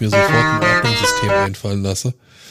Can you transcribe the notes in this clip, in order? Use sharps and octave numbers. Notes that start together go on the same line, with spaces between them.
G3
D#3
F3
A#3
B4
G3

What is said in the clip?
mir sofort ein Ordnungssystem einfallen lasse